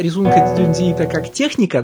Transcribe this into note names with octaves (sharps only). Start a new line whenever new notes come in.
E2 B2 F#3 B3
A3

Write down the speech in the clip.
рисунка Дюндиита как техника,